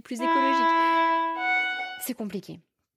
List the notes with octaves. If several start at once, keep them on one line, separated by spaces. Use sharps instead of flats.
E4
F#5